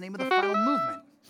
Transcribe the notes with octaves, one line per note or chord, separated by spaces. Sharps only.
C4
F#4
G4
E5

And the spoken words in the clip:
name of the final movement?